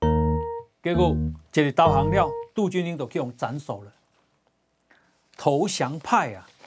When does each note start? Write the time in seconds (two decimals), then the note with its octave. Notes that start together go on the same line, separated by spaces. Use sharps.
0.02 D#2 D#3 A#3 A#4 A#5
0.94 D#2 D#3 A#3
1.85 G1 G2 D#3 G3 A#4 A#5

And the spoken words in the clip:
结果这里投降了，杜君英都去用斩首了。投降派啊，